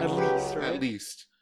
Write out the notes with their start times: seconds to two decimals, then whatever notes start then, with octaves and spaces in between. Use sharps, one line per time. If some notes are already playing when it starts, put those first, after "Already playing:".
Already playing: C#2 C#3 F#3
0.16 G4 B4